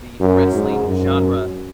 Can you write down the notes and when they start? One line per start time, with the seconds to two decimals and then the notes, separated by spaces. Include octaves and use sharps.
0.20 F#2
0.53 G#2
0.86 F#2